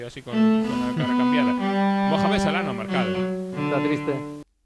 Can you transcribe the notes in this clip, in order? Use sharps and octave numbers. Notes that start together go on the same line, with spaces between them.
A3
B3
B3
G3
F#3
D3